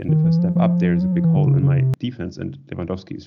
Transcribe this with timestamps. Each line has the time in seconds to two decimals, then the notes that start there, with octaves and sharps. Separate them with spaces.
0.09 D#3
0.24 E3
0.39 F3
0.55 F3
1.01 F#3
1.12 F3
1.24 E3
1.36 D3
1.47 C#3
1.62 C#3
1.78 C3